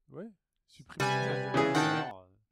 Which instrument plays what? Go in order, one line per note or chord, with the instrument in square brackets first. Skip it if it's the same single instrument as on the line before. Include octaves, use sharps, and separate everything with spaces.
[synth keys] C3 B4 G#5 [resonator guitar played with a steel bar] G3
[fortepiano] C#3 E3 G#4
[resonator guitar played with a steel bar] D#3 [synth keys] F#5 G5 A5